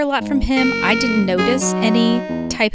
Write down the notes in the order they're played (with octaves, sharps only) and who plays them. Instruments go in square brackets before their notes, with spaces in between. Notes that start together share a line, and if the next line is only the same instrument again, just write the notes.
[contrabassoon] G#2
[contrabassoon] F#1 [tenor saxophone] A#4
[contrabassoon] F#2 [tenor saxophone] G#4
[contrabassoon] F#3 [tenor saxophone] D#4
[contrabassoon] E2